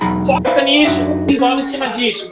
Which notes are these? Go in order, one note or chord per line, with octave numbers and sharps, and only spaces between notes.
B1 E2 F#3 D#4 A#5 B5
B4 C5 D5 E5 F5 B5
F#2 B2 D4 D#4 F#4 E5
C#4